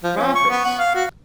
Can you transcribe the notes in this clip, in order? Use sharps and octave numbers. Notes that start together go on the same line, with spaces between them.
F3
C#4
C#6
B3
F#5
F5
F#4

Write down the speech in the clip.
prophets.